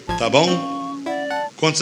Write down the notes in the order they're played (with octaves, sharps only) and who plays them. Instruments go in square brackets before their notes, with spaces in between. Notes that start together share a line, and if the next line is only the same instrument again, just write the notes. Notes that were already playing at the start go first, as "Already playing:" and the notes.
[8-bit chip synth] A1 F3 G#6 [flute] A5
[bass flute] C#4 [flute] F5
[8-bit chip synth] C4 [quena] C#6
[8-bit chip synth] E4 [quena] D5 [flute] F#5
[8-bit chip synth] F#5 [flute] A5